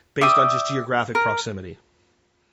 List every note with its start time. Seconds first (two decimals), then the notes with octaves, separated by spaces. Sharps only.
0.21 D5 E5 G5 D#6
1.15 A#4